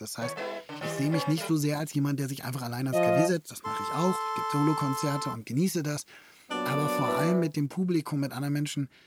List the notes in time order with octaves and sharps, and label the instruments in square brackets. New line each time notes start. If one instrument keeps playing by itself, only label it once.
[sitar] D#2 C#5
G3 B3 E4
C#3
D#3 G3
G3 B3 C#4
F#3 A3
[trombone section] F3 [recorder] D#5
[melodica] A4 C6
[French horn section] A#2 F#3 B3 [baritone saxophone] D4 [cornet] D5
[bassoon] E3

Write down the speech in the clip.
Das heißt, ich, ich sehe mich nicht so sehr als jemand, der sich einfach allein ans Klavier setzt. Das mache ich auch. Ich gebe Solokonzerte und genieße das aber vor allem mit dem Publikum, mit anderen Menschen